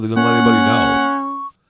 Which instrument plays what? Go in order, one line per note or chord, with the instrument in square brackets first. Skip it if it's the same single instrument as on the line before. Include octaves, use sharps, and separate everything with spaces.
[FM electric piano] A#3 [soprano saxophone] C#4 [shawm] F#5 [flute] C#6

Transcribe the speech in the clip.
They didn't let anybody know.